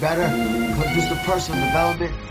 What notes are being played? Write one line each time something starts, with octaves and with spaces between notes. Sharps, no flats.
A2 F5
A#2
A2
A#2
A2
F5
E2 F#5
F2 G5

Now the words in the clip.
better, do some personal development,